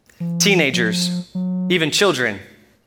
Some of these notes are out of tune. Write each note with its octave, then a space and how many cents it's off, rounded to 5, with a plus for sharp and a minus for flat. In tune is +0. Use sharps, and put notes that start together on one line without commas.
F3 -45
F3 +30
F#3 -20